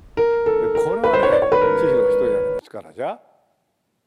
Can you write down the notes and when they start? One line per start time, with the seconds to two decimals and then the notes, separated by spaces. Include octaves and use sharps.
0.17 A#4
0.46 A4
0.75 A#4
1.04 B4
1.13 C5
1.23 C#5
1.32 D5
1.42 C#5
1.52 B4
1.61 A#4